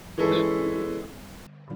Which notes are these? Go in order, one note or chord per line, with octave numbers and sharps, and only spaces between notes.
E3 G#3 C#4 E4 A4